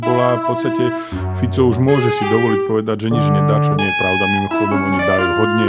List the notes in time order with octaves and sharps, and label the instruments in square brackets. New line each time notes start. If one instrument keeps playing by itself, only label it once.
[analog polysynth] E4
F#2
G#4
G4
[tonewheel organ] D3
G#5
E4
C#4
D5
F4